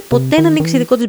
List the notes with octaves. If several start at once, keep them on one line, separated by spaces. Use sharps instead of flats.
C3
D#3
D#3
E3